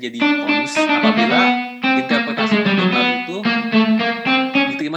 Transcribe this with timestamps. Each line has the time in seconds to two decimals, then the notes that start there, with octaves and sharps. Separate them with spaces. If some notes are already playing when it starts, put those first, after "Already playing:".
0.21 D4
0.49 D4
0.76 D#4
0.89 D4
1.03 A3
1.17 A#3
1.30 B3
1.84 C4
2.11 A#3
2.38 A3
2.51 G#3
2.66 G3
2.79 F#3
2.93 B3
3.46 A#3
3.74 A3
4.00 A#3
4.27 C4
4.55 C#4